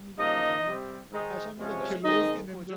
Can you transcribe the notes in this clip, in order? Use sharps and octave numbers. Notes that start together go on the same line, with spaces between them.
C#3 F3 A#3 D#4 D#5
C3 G3 C4
G#2 D#3 G#3 D#4
C3 F3 G#3 C#4
D#3 G#3 C4 D#4 D#5